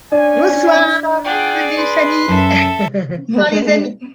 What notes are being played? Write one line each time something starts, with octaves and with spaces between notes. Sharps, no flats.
C#4 D4 G#5
F4 G#4 D5 F#5 G5
B4 C6
F#2 A4 E5